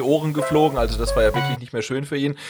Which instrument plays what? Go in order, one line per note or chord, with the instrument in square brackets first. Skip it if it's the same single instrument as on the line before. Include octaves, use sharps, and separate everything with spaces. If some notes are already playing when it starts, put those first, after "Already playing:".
[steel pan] C5 E5
[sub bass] G1
[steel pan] C#5
[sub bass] C#3 [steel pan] F#5 B5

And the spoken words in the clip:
Ohren geflogen. Also das war ja wirklich nicht mehr schön für ihn.